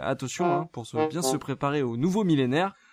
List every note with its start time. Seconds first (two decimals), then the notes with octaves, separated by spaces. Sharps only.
0.40 F3
0.96 D#3
1.23 C3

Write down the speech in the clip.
Attention, hein, pour se bien se préparer au nouveau millénaire